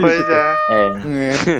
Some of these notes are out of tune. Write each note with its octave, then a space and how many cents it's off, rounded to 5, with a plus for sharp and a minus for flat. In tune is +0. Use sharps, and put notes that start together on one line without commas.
D#5 -25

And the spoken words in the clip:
Pois é. É. É.